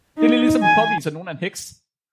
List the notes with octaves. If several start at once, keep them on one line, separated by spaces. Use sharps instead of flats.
D#4
G#5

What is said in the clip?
Det er lidt ligesom at påvise, at nogen er en heks.